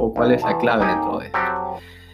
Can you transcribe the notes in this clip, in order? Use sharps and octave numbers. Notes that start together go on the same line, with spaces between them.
B1
E2 A5
D#2 D#4 G4 G#5
F#3 C4 G4 A4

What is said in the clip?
o cuál es la clave dentro de esto.